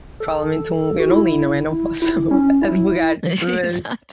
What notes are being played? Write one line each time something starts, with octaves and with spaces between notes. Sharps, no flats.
A4
F#4
E4
E4
C#4
E4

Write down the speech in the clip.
provavelmente um. Eu não li, não é? Não posso advogar, mas